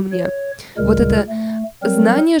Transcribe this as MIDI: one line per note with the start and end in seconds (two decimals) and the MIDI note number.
0.12 0.51 73
0.77 1.17 38
0.77 1.17 46
0.77 1.17 49
0.77 1.17 55
0.77 1.17 56
0.77 1.17 70
1.29 1.63 57
1.83 2.18 54
1.83 2.18 55
1.83 2.18 60
1.83 2.18 70